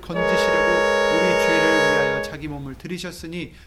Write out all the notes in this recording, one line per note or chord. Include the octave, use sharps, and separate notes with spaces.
G#3 A#4 B4 C#5